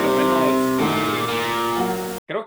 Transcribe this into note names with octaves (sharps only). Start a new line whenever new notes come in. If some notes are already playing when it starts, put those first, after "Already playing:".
Already playing: C3 G3 A#3 D#4 G4
A#2 D#3 A3 D#4 F#4
A#2
F#3 A#3 F#4